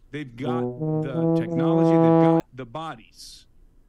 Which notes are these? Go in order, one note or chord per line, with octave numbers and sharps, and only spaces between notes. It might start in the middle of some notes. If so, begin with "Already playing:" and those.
B2
D#3
E3
E3